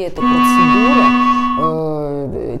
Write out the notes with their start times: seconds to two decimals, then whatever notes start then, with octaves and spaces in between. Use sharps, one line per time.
0.19 B3 C#6